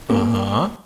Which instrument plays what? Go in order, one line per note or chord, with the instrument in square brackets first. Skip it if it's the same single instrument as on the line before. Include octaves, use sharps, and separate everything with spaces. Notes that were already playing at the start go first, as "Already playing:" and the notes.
[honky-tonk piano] A#3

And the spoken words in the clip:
Aha.